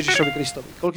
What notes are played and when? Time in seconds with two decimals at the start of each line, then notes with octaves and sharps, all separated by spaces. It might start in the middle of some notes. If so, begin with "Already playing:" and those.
0.08 F#4
0.15 C#5
0.23 F5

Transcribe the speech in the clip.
Ježišovi Kristovi? Koľko